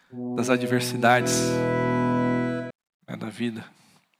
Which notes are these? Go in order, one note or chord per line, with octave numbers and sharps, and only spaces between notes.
B2
E1 E4 B4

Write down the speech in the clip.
das adversidades né, da vida.